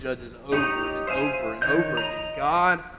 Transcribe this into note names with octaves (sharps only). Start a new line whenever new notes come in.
D#4 G4 C#5 D#5 A#5
C5 E5 F5 G#5
D#3 C#5 D#5 G6
D#5 A#5